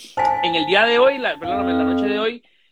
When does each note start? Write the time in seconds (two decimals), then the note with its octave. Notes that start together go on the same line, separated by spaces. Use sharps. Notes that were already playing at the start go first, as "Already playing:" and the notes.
0.17 C5 G#5 A5 B6
1.43 F2 F5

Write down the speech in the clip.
En el día de hoy, la, perdóname, en la noche de hoy,